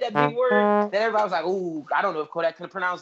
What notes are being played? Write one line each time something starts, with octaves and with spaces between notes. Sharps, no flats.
D3
G#3